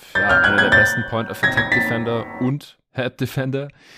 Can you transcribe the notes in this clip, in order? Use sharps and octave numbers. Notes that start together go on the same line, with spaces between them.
G6 A6
F6 G6
F#6 G#6
F#6 G#6
G6 A6
G#6 A#6
G#6 A#6
A6 B6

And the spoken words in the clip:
ja, einer der besten Point of Attack Defender und Help Defender